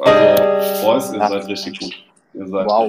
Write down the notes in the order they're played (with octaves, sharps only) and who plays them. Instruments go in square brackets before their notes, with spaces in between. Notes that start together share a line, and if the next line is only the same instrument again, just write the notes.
[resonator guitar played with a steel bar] G3 G#4 D#5 A5